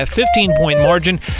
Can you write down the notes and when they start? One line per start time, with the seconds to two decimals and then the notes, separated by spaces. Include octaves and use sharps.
0.23 F5
0.48 D#5
0.71 D5
0.86 C5